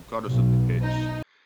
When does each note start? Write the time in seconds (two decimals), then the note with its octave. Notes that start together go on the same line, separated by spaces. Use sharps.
0.25 B1
0.81 D#4